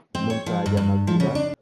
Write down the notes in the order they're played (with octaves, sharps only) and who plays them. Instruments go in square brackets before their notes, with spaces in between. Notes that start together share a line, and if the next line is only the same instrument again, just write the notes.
[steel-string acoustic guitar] C4
C#5
F3
G2
G2
F3
C#3
D4